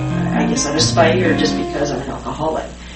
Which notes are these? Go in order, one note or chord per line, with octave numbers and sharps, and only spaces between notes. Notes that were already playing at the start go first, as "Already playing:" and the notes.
Already playing: C3 D#4
F3
A#3
C4
A#2
G3
C#4 F4